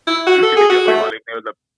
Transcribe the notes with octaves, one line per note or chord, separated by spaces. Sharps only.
E4
F#4
A4
G#4
F#4
A3